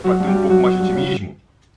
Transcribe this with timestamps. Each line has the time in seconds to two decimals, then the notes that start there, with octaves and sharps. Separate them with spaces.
0.04 F#3 F#4
0.20 G2
0.26 G3 G4
0.35 G2
0.49 F#3 F#4
0.64 F#3
0.79 G2
0.95 C#3